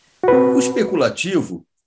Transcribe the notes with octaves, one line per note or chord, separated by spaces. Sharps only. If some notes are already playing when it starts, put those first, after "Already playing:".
C4 F#4 B4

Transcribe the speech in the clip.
O, o especulativo,